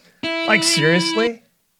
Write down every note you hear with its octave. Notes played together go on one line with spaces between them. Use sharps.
E4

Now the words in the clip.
like, seriously?